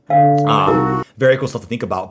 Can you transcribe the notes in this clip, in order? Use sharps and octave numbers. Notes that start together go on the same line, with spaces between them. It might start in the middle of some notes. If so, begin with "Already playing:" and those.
D3 F5
C2 D#4 E4 F#4 A#4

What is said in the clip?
Um, very cool stuff to think about.